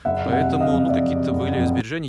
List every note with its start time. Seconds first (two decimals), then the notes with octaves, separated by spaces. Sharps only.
0.05 F#1 E5 F#5
0.26 C3
0.32 E5 F#5
0.47 F#1
0.52 F#5
0.61 D#5 F5
0.68 F2
0.88 F#1 D5 E5
1.10 C3
1.31 F#1
1.52 F2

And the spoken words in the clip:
Поэтому, ну, какие-то были сбережения.